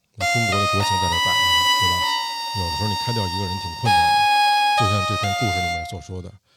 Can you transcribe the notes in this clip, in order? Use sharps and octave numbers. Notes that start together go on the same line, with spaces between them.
F5
D#5
A#5
B5
A#5
G#5
D#5
F5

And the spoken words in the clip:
那中国的国情在这摆着呢，对吧？有的时候你开掉一个人挺困难的。就像这篇故事里面所说的，